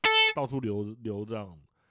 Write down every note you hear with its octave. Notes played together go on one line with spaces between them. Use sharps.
A4